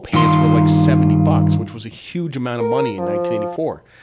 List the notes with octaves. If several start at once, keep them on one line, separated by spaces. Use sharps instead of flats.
G2 D#3 F4 C6
A#4
F3